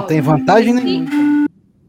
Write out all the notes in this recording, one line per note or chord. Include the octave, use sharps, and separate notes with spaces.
C4
C4
C#4
D4